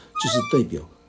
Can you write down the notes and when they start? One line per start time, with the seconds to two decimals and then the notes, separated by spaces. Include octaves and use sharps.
0.16 D#6
0.22 A5
0.27 E5
0.33 D#5
0.39 D6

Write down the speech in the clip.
就是代表。”